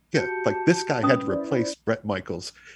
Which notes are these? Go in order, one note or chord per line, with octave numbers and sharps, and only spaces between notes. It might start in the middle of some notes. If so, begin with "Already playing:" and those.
F#4 G4 A5 G6 C#7
C#4 B4 D#6
E4 C5 D5